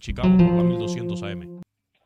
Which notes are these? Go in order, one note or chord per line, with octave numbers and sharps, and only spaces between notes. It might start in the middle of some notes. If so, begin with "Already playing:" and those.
G3
F#3
F3